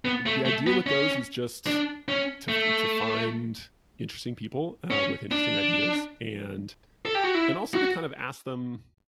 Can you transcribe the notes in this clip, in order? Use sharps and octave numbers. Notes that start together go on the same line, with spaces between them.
B3
A3
A3
B3
C#4
D4
C#4
A3
C#4
D4
A4
G4
F#4
E4
F#4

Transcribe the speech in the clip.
the idea with those is just to to find interesting people uh, with interesting ideas and and also to kind of ask them